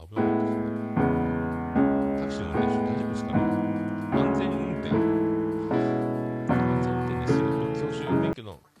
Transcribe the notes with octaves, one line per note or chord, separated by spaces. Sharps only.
A2 G#3 B3 E4
E2 C#3 G#3 B3
C#2 C#3 G#3 C#4
A2 G#3 B3
G#2 E3 B3
D2 C#3 G#3 C#4
G#2 E3 A3 E4
B2 G#3 C#4 E4
E2 B2 F#3 B3
C#3 E3 A3
F#2 C#3 E3 G#3